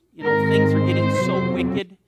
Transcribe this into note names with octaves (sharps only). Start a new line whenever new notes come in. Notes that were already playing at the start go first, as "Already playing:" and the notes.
G#2 D#3 G#3 C4 A#4
C5
F2 C3 F#3 C4